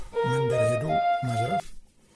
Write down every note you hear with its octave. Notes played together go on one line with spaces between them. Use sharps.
A#4
D#5
F5
F5